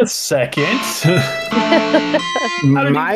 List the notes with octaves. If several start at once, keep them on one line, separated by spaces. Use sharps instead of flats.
A3 F4
E5
F3 A3 D4
F4 B6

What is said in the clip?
a second. How did My